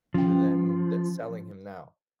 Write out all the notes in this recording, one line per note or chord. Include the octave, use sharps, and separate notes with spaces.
F3 C#4 G5